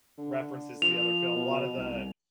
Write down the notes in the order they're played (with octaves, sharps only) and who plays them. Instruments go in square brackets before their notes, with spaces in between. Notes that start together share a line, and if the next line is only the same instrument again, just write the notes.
[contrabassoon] D3
[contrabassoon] F3 [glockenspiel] F7
[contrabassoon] B2
C2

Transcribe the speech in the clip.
references to the other film. A lot of the